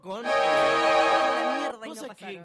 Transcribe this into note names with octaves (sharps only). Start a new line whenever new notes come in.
E4 A#4 C#5 D#5 G5 G#5